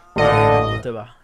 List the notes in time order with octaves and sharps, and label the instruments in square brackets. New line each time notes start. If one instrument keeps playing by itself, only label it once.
[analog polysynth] A1 D#5 [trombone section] D3